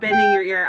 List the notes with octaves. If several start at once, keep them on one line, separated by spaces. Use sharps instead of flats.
G5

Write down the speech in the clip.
bending your ear.